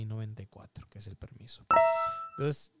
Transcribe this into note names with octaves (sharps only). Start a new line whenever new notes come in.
E5 A#5 E6